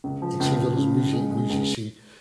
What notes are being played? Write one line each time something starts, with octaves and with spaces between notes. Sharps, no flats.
C#2
F3
C#2
C#2
C#3
C#3
G#3
G#3
C#2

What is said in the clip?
ik zie wel eens muzie- muzici